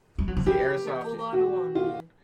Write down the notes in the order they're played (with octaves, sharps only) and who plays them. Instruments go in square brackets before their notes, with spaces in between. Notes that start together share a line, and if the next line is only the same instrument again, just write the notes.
[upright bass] G3
F#3
F3
[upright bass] E3 [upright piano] G4
[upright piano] F#4
F4